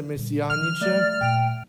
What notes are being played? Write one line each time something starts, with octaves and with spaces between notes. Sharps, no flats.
A#2 G3
F3 D4 F6
A3 D5
A#2 G5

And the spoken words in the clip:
mesianice,